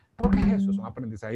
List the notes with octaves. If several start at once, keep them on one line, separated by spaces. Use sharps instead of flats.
G3
C4
G3